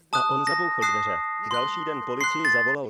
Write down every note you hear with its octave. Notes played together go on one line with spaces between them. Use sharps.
A5 D#6 F#6
A#6
A5 D#6 F#6 C7
C6 F#6
C6 F#6 C7
A6